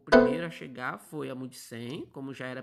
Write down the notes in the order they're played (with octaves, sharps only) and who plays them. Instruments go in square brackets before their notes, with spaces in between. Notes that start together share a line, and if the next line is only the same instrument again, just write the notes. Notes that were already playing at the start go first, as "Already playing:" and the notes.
[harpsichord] A3 B3 C4 A4 B4 C5